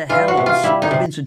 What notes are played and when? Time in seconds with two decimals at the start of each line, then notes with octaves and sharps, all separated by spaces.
0.09 E3 F4
0.28 F#4
0.37 C3
0.46 F4
0.63 G3 E4
0.82 D#4
0.91 C3